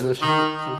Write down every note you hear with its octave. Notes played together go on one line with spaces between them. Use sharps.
D#3